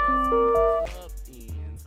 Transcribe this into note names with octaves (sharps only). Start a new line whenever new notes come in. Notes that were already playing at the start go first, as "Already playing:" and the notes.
Already playing: D5
C4
A#4
E5